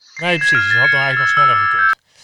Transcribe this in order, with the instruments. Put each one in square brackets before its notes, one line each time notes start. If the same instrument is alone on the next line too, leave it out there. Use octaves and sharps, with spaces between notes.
[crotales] C7
E7
G#6
F6
A6
C#7
F7
E6
E6
D6
G6